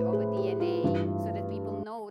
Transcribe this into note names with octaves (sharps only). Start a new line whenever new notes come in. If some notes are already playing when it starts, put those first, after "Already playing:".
Already playing: A2 B4 C5
G#4
G4
F4
G2 E3